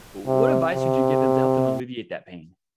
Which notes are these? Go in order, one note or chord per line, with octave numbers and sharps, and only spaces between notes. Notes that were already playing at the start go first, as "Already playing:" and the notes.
C3
C3